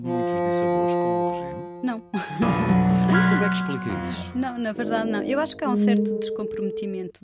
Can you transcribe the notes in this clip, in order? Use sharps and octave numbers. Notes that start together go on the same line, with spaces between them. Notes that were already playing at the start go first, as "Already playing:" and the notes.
F3
G#5
B1 F2 D4 A4 C#6 D#6
F#3
A3
C6 C#6 F6 F#6 G#6 B6
F2
G#1
G#3
A4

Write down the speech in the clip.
muitos dissabores com o regime? Não. como é que explica isso? Não, na verdade, não. Eu acho que há um certo descomprometimento